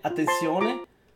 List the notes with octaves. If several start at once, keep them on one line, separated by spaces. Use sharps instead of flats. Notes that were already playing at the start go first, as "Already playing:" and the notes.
F4
C5 A5 C6
C5
F4 A#5 D6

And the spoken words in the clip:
attenzione.